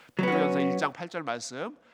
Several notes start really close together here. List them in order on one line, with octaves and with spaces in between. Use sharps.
F#3 B3 F#4 C#4